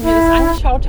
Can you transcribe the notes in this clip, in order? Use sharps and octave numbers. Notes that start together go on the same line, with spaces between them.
E4